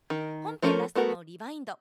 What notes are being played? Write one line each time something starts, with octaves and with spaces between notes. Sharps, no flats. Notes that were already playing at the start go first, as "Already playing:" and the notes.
D#3
F3 A3 C#4 A#4
A3 B3 F#4 A#4